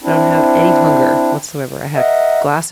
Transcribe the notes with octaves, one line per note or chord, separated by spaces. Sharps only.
C4 D4 E4
A#4 D#5 E5 F#5